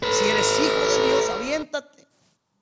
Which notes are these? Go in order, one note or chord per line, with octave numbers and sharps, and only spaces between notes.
A4 B4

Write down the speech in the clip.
si eres hijo de Dios, aviéntate.